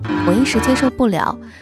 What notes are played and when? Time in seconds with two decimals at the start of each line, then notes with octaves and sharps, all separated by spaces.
0.04 A2
0.08 G2 F3
0.53 A2 D3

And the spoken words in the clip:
我一时接受不了，